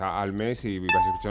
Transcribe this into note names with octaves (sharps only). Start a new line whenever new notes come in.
A5